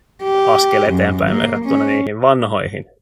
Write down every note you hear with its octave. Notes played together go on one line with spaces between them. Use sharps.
G4
F#2
A#3
C#4